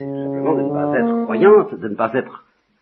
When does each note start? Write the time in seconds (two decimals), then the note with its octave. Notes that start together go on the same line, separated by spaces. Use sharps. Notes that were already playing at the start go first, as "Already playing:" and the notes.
Already playing: C#3
0.68 D3
0.98 A#3
1.28 A3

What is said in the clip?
simplement de ne pas être croyante, de ne pas être,